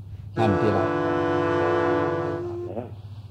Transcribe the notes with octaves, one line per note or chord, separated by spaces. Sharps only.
D3 E3 F4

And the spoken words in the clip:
นั่นทีละเราต้องคิดแบบนักเศรษฐศาสตร์แล้ว